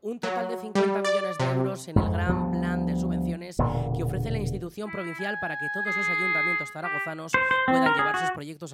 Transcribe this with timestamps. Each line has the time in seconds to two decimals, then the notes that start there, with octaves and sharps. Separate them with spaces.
0.23 F#3
0.75 G3
1.05 D5
1.40 C3
1.96 F2 G#2
2.29 D2 F3 G3 B3
3.59 E1 A#2 D3
4.86 E4
5.19 G#5
5.86 G#4
6.83 G4
7.34 C5
7.51 C5
7.68 C4
7.86 A#4
7.99 G#4
8.14 F#4